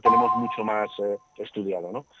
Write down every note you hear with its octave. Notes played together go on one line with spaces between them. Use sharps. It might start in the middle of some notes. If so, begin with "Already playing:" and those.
F#5 C6